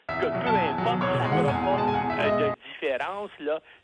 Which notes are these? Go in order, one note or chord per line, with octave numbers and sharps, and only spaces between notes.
E2 E5
B2 F#3
A5
E2 G#5
B2 F#3
E2 C#5
B2 G#3
F#5
E2 G#5
G#5
B2 G#3
A5
G#5
E2 F#5
E5
B2 G#3
D#5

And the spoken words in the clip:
que peu importe, ça ne fera pas euh, de différence là